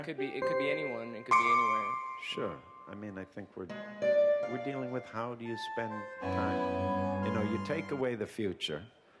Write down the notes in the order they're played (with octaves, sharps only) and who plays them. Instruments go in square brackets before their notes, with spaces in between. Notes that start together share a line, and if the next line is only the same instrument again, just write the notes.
[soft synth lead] G4
[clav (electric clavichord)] C5 [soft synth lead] C7
[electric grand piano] C6 D6 C#7
[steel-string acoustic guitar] G#3
D5
F5
[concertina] A5
C5
[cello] F#2 E4 [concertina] B3 C#4 G#5
[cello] G2
[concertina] C6 F6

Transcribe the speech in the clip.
It could be. It could be anyone. It could be anywhere. Sure. I mean, I think we're we're dealing with how do you spend time. You know, you take away the future.